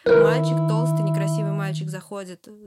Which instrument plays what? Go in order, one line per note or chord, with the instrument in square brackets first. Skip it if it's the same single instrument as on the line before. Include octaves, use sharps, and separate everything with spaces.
[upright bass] D#3 [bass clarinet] E4 [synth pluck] A#4 B4